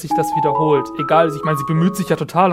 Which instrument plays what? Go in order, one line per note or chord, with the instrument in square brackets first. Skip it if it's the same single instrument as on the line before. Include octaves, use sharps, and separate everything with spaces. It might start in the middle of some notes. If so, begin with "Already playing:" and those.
[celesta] D#4 G#5
A5
A4 C#5
B5
E4 D#6
E6
G#4 B4
D#6
D#4 C#6
D#6
C#6
G#4 C#5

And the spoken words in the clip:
sich das wiederholt. Egal, ich meine, sie bemüht sich ja total